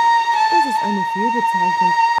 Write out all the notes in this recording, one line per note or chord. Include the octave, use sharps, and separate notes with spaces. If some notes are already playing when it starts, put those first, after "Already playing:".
Already playing: A#5
A5
A#5